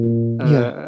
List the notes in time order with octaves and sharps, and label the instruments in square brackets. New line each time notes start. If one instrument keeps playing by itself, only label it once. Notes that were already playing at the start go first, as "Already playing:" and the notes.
Already playing: [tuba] A#2